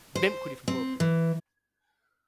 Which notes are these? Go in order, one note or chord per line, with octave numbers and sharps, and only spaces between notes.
C5
C4
E3